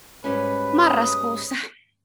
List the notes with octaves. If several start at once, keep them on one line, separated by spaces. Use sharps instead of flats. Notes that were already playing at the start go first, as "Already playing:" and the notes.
G#2 G3 C#4 B4
D#6